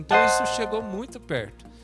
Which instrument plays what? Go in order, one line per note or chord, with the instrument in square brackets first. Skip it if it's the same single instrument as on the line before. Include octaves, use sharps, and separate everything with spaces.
[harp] C5 D#5 F#5 A5